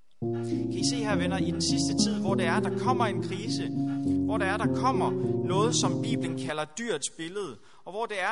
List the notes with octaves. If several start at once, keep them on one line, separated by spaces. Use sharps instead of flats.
A#2
C2
C#3
F2
E3
C#3
G#3
B2
G3
A#2
E3
C#3
C#3
F#2
F3
C3
F#3
A#2
D#3
C3
C3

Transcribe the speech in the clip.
Kan I se her, venner, i den sidste tid, hvor det er, der kommer en krise, hvor det er, der kommer noget, som Bibelen kalder dyrets billede, og hvor det er,